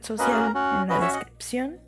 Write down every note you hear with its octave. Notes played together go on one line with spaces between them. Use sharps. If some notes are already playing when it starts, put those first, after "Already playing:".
A#3 C#4 F#4 B4 D#5
G#4
A#4
C#4 F#4
C#4 F#4 B4 D#5
C#5 E5
D#5 F#5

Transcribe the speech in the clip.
social en la descripción.